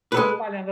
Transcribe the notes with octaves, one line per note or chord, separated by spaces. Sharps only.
G#3 A4 B4